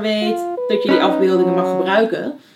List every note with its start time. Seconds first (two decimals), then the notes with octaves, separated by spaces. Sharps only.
0.21 F4
0.57 B4
0.89 C#4 D#4 B4
1.31 F#3